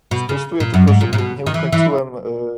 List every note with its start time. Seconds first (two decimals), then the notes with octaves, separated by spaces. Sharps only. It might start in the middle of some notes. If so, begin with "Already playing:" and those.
0.11 B2
0.29 C#3
0.60 A#2
0.74 F#2
0.87 G#2
1.01 A#2
1.13 A#2
1.18 B2
1.46 D#3
1.54 E3
1.72 E3